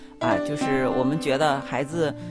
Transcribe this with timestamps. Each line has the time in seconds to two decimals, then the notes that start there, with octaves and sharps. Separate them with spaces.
0.21 E4
0.31 D4
0.61 C4
0.91 D4